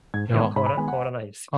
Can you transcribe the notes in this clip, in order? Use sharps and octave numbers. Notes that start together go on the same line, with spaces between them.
G#2 G#6
D#3 G#3 B3
G#2 B5
B5
D#3 G#3 B3 G#5
F#5